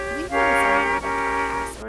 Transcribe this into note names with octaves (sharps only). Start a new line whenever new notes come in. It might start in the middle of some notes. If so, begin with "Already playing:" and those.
Already playing: G4 C#5
C#4 G4 A#4 C#5 F5
C#4 G4 A#4